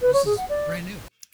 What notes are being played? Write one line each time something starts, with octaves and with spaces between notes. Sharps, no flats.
B4
C#5
G#4
F#5
D5